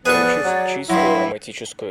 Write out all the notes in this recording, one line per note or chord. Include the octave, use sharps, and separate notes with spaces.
E2 F3 B3 G#4 D5 C#6
F#3
G2 F#3 E4 C6